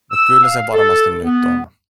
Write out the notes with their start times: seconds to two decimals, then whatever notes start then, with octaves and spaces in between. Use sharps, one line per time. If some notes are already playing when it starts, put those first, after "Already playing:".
0.11 E6
0.42 F5
0.72 A4
1.24 B3